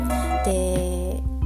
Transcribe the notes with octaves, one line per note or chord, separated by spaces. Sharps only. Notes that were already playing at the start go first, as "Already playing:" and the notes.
Already playing: B3 C5 E5
D#5 F#5
F#5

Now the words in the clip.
で、